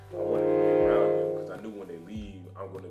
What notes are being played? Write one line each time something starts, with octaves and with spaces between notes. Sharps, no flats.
D#3 D#4 F4 G#4 C5